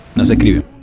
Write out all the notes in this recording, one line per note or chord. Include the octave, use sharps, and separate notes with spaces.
B3
A1 D4